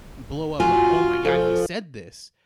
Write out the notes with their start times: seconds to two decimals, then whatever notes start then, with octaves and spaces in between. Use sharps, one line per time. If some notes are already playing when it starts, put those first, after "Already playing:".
0.60 F4 F#4 G#5
1.25 F3 A4